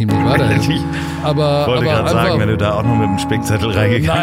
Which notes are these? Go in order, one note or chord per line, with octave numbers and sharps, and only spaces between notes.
E2 D3 C#4
E2 B2
C#4
E3 B3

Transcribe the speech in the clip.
ihm nicht weiterhelfen. Aber, Ich wollte gerade sagen, wenn du da auch noch mit dem Spickzettel reingegangen